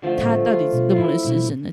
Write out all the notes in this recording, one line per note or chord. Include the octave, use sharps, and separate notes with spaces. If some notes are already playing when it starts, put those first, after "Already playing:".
D3 F3 A3
F4
E4 F4
E4